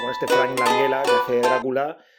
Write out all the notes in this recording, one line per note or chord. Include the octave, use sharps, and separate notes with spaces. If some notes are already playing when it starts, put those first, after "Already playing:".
Already playing: A5 B5
F#4 B4 D#5
C6
G#4 C5 D#5 A5 B5
F#4 B4 D5
F4 A4 C5